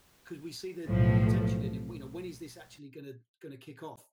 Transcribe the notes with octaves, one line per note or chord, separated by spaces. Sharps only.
B1 A2 F3